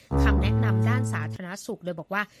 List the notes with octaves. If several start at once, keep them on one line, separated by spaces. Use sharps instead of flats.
C#2
A2